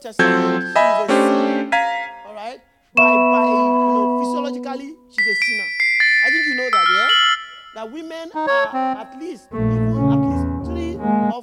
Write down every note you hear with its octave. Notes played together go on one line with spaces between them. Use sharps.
F3 F#3 C4 A4 G6 G#6
D#5 E5 G#5 B5
A3 C#4 D4 G4 C5
F5 A#5 G#6 B6 D#7
B3 E5 B5 C#6 E7
B6
D7
C7
A6
E6
F6
F#7
D#4
C#5
C4
A#1 A3
C#3 C#4
E2
D#2
G#3 A#3